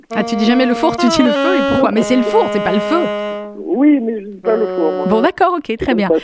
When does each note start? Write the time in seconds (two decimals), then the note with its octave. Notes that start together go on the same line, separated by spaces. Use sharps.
0.11 A#3
0.98 F4
1.07 E4
1.17 D#4
1.26 D4
1.35 C#4
1.97 G#3
4.45 F#3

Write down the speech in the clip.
Ah, tu dis jamais le four, tu dis le feu. Et pourquoi? Mais c'est le four, c'est pas le feu. Oui, mais je dis pas le four, moi. Bon, d'accord, ok, très bien.